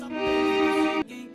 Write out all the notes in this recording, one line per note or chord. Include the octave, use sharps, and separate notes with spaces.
D#4 G4